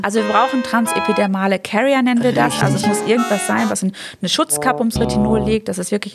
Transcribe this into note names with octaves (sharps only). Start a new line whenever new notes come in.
D#4 C5
E4 G#5
D2
D5 G#5 A5
C#3 G3 G#4 C#5
D#3 F3 C#4 G#4
F#4 F5 E6
A3 B3 G4
D3
C#2 B2